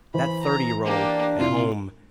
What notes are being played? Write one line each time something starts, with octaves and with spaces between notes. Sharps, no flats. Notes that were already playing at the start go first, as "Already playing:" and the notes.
E3 C5 B5
A#5
A#3 D4 G4 D5
C3 E4 F4